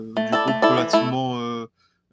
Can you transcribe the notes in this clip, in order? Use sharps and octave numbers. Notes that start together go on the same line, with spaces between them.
A3
E4 A4 D5
A3
E4 A4 D5
E3
A3 E4